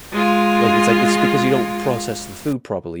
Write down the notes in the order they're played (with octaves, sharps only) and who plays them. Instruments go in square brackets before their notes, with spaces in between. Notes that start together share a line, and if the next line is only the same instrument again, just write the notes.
[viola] G#3 F4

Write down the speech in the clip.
like it's like it's because you don't process the food properly.